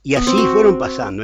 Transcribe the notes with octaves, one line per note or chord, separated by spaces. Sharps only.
B3
C4
F#4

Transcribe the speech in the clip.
Y así fueron pasando.